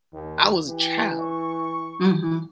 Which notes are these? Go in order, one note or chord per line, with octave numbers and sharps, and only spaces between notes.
D#2
E3 G4
C#6